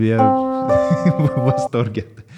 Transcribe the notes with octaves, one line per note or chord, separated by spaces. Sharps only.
C4
D5